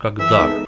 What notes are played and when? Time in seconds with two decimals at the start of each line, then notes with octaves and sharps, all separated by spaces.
0.19 E3 E5
0.38 G#3 B3 D#4 A4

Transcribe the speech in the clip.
как дар,